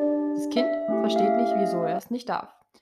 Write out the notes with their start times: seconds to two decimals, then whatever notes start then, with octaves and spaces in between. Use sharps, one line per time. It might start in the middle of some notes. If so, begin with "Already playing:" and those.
Already playing: D4 G4 D5
0.57 E5
0.88 A3 C#4 E4 G4
1.16 F5
1.20 E5
1.51 D#5
1.83 F5